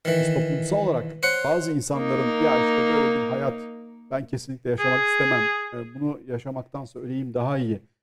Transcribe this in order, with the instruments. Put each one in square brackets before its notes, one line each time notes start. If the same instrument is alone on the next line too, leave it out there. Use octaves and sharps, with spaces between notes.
[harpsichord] D#3 E3
C5 C#5 F#5
[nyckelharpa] A#3 D#4
[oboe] G#4